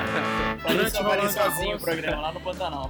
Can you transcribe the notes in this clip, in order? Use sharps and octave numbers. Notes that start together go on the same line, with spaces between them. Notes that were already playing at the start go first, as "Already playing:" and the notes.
Already playing: A2 E3 A3 C#4
D5
E5
F#5
A5